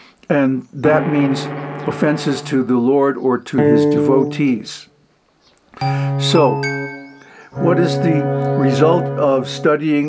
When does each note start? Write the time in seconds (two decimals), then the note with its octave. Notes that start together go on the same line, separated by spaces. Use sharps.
0.85 D3 C4 C#4
3.58 D3
5.81 C#3 G5
6.35 A5
6.63 G6 C#7
7.54 C#3 B3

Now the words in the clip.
and that means offenses to the Lord or to his devotees. So, what is the result of studying